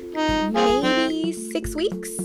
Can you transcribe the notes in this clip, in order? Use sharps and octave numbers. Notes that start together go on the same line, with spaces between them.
D#4
C4 F4 G#4
C4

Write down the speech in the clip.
maybe six weeks.